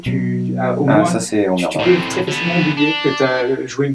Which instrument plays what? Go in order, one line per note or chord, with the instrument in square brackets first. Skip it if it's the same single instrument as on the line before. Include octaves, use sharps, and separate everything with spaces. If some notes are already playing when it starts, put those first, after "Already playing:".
[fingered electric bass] B2 F#3
[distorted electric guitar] A2 C4
D3 B3
D4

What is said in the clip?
Tu, au Ah, moins, ça tu, tu peux très facilement oublier que tu as joué une